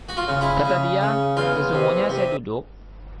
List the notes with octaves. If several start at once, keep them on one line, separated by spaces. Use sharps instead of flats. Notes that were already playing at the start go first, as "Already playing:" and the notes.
F#4
F4
C#3
E4
C#3
C#3
E2 F4
C3
C3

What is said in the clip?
Kata dia sesungguhnya saya duduk